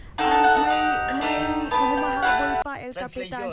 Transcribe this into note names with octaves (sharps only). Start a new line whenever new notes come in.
D#4 F#4 A4 G5
A5
F#5
F#5
D#4 G4
A3 D#4 G4
B3 D#4 G4 A5
G5
A3 C4 E4 G4 F#5